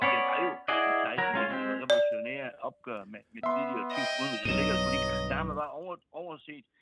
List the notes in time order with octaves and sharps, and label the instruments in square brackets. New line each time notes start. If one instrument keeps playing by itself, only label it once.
[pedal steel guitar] B3 C#4 C#5 D5
E4 F#4 G#4 D5 D#5
F#3 A#4
G#3 C#4 F4
G#3 C4 G4
[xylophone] D5
[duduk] B3 [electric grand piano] E5 C6
[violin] D#5 G5
[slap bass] B1 G2 [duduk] F#3 [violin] D#5 [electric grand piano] D#7 E7